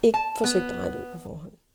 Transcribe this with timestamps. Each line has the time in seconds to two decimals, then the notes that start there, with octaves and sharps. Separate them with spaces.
0.14 A5
0.44 B3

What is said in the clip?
ikke forsøgt at regne det ud på forhånd.